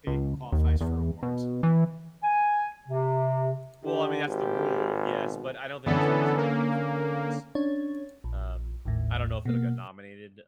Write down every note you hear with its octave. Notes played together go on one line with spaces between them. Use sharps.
C#2
D#2
E2
B2
E3
G#5
C3
D3 G4
G#1 G4
B2
D3 E3 B3 C#4 A4
A#3
C#4 D4 C#5
A#1
G#1 D#2 A2
B2 A#3